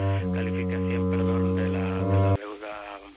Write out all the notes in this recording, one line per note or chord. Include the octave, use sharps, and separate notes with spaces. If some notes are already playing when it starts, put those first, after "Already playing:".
Already playing: G2
F#2
G2